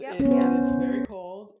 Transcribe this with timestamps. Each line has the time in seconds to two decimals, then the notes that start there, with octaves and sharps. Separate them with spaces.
0.20 C#4
0.25 B3
0.31 C5